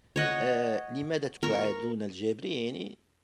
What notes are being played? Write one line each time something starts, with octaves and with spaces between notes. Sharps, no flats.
C#5 D#5 F#5
A#4 C#6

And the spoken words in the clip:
آه، لماذا تعادون الجابري يعني